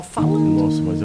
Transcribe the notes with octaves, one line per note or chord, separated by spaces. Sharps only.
D#3 A#3 D#4